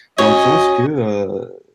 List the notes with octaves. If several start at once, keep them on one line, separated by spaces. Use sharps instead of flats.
C#4 F#4 C#5 D#5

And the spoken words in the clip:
dans le sens que euh,